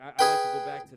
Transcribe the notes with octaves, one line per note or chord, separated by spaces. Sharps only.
G#4 B4 G5